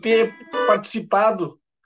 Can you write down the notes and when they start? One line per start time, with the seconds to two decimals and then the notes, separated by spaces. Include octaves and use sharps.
0.10 E4
0.53 B4 D5